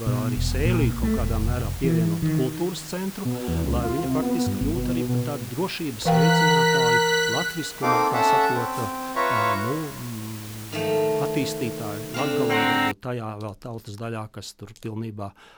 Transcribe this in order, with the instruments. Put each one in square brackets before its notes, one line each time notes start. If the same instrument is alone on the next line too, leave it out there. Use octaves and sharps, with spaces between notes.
[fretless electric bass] B2
E1
A#2
B1
A3
E1
F1
E3
D#3
[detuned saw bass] B2
E2
C#2
F4
C3
B3
G2
G1
B2
B2
[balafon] E3 F5 G5 [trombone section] A#4 [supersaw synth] F#6 B6
[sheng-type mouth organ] A#3 C4 D#4 A4 F5 D6
C#4 A4 E5 F#5 A5
C4
F4 B4 C#5 E5 A#5 C#6
[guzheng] D#3 F3 A3
D3 C4 F5
[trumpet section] C4 F#5 A#5 [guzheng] F#4